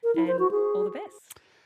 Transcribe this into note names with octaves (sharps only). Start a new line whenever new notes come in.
A#4
E4
C5
F#4
G#4